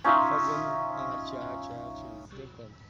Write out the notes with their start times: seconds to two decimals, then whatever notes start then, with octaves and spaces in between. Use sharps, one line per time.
0.04 C#4 D#4 F4 E5